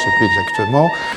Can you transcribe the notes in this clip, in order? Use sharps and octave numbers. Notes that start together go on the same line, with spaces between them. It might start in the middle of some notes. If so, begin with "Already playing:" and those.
Already playing: A#5
A5
A5
A5
A#5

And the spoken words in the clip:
ne sais plus exactement,